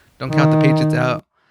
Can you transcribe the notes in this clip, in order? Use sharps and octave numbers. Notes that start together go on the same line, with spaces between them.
D#3